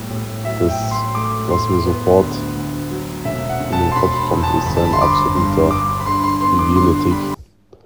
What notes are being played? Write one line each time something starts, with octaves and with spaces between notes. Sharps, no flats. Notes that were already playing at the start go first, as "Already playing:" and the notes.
Already playing: A2 G3 B3
A2
F#3 E5
G5
A1
C6
A3 D6
A2 C6
B3
D2
D2
F#3
E1 E5
F#5
E1
A5
C6
E1 B5
E2
A5
G1 B5
A5
B5
C6
G1 D6
G2 C6
G2 D6
B5
D3 C6
C6
B3 C6
D6
D3 C6
G3 B5